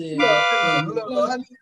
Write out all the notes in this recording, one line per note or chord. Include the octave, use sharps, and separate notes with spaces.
B4 F5 D6